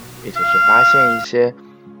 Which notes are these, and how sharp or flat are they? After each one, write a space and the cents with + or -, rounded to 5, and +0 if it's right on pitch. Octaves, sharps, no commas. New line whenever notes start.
F5 -15